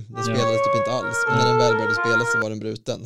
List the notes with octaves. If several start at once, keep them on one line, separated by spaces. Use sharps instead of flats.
G4
C#5
A#4
A4
A#4
F4
A#4